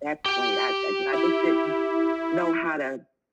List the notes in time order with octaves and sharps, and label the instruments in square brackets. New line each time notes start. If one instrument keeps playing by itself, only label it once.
[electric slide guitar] G4 G5
[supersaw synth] E4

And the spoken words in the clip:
that point, I, I, I just didn't know how to